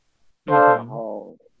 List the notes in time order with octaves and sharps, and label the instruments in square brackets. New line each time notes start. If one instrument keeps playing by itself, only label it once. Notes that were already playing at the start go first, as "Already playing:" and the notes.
[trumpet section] D4 A4 C5 F5